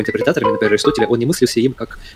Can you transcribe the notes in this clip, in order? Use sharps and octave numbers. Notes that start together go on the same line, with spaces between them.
A#6 B6
B4
A#4 C5 B5 C6
G#4 G#6 B6 D7
A4 C#6 D#6
G#5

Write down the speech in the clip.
интерпретаторами, например, Аристотеля, он не мыслился им как